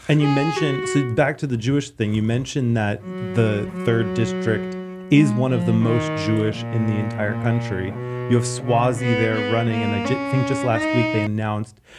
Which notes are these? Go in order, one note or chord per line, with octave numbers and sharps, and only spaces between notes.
G#4
F#4
F#3
F#3
G#3
F3
D#3
A#2
A#2
B2
C#3
B3
B3
A#3
C#4
D#4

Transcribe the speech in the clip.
And you mentioned so back to the Jewish thing. You mentioned that the third district is one of the most Jewish in the entire country. You have Suozzi there running, and I j- think just last week they announced